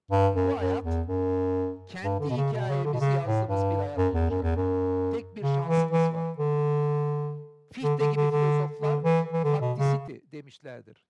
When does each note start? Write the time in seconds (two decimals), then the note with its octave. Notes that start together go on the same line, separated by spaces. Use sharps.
0.11 G2
0.35 F#2
0.59 F#2
0.84 E2
1.07 F#2
2.04 G2
2.20 D3
2.30 B2
2.37 C#3
2.53 B2
2.68 C#3
2.85 D3
2.94 B2
3.00 C#3
3.25 A2
3.48 G2
3.97 F#2
4.14 E2
4.30 F#2
4.42 E2
4.56 F#2
5.43 C#3
5.67 E3
5.91 E3
6.14 E3
6.38 D3
7.83 D3
7.99 D3
8.16 D3
8.31 D3
8.80 D3
9.04 E3
9.33 E3
9.44 D3
9.61 B2
9.77 C#3